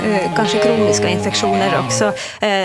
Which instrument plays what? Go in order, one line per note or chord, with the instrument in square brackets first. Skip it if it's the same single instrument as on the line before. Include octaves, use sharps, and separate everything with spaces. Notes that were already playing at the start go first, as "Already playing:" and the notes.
Already playing: [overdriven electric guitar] F3
[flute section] G#5
[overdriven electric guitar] D#3 [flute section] G#4
[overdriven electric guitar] F3
[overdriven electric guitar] D#3 [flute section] D#5
[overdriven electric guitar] G#2 [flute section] G#4
[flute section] G#4
[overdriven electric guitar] G2 [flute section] G#5
[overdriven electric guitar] G#2
[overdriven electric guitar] G2 [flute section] F5
[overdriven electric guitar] G2
[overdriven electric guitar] C#3 [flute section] C#6
[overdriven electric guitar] C3
[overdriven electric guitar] A#2 [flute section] C5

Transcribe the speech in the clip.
kanskje kroniske infeksjoner også,